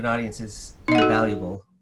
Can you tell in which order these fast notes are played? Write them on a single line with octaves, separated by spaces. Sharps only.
D#4 D#5 F#5 A4 F#4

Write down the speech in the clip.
an audience is invaluable.